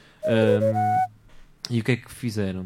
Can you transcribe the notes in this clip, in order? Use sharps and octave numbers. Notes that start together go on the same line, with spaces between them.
D#5
C#5
A#4
B4
C#5
F#5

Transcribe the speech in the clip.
Ahm, e o que é que fizeram?